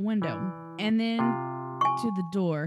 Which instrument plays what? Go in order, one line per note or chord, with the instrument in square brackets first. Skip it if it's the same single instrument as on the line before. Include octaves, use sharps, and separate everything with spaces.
[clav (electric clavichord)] E3 D5
C3 F4
[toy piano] G#5 C#6